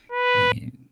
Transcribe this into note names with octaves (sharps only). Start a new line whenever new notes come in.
B4